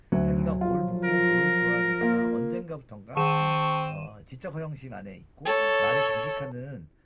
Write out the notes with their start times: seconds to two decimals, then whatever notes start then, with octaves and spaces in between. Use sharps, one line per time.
0.12 D2 F#3
0.61 F3 F4
1.05 A#4
2.01 A#3 F4
3.17 D#3 C4 A5 C#6 D#7 E7
5.45 A4 C#5